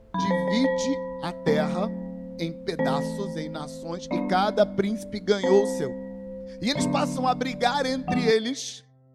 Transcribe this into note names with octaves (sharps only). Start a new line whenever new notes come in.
F#3 C4 B5
C5
C5
C5
F#3 A3 C4 C5
E3 A3 C4 C5
G3 B3 D4 D5
G3 C4 C5
D3 F#3 B3 D4 D5
E3 G3 B3 F#5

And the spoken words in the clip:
divide a terra em pedaços, em nações, e cada príncipe ganhou o seu. E eles passam a brigar entre eles,